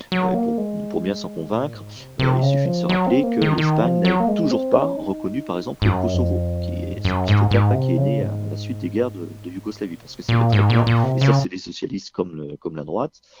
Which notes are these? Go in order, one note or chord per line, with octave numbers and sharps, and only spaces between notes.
F#3
A#3
G#3
A#2
G#2
C3
C3
C#3
F3
F#3
C4
A#3
D#3
D#3
F3
F#3
A#3
G#3
C4
C#4
D#4
G#2
F#2
F2
G#2
F#2
G#2
G#2
C3
C#3
G#2
A#2
C3
G#2
A#2
G#2
A#2
A#2
C3
C#3